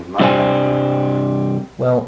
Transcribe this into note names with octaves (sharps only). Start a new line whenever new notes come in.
G2 C3 G3 C5 G5 G#5